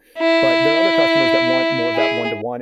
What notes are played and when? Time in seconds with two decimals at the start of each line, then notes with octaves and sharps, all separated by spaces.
0.18 E4
1.95 G#4